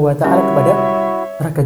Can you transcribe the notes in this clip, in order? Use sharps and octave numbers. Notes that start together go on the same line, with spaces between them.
G3 C#4 E4 F#4 A#4 C#5 E5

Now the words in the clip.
wa taala kepada neraka